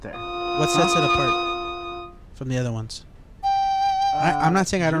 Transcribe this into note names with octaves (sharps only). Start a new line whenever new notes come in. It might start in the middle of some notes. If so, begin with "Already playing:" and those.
F4 D#6
G5